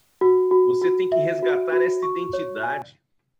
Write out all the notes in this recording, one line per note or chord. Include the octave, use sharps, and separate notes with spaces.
F#4
F#4
F#4
E5
F#4
F#4
C#6
C#5
G#5